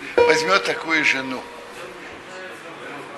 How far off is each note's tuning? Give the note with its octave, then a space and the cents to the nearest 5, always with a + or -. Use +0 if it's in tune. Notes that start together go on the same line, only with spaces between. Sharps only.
A#4 +40